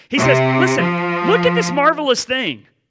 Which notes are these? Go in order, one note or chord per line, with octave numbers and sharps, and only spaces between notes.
C3
F3